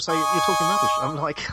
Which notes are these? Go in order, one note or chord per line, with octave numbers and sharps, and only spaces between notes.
D#5 G#5 C#6